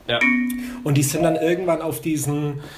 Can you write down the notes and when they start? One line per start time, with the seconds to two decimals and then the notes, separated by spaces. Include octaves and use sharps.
0.21 B3 C#4 A#6 C#7 D7
1.16 D#5 F5